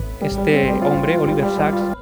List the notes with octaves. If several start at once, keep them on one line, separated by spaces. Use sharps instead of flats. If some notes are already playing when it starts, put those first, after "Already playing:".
G3
G3
C4
G3
F4
F4
F4
G3
G3
G3
F4